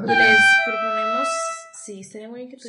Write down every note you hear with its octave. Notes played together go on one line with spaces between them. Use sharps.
G5
E5